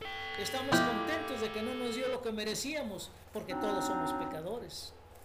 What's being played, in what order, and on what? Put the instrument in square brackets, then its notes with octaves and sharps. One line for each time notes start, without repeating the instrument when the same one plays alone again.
[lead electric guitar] A4 G5
[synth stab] B2 F3 E4 [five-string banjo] G#3 A#3 G4
[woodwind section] F#3 C4 D4 D#4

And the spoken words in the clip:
Estamos contentos de que no nos dio lo que merecíamos porque todos somos pecadores.